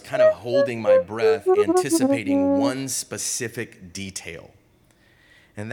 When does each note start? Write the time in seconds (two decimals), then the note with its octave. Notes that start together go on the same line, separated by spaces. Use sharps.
0.13 E5
0.18 D#5
0.52 C#5
0.87 C5
1.22 A4
1.46 F#4
1.56 G#4
1.67 E4
1.73 F#4
1.91 E4
2.00 C4
2.08 C#4
2.25 C#4